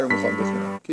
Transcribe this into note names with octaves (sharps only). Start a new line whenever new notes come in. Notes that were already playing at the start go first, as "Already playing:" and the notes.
G2 B6
G3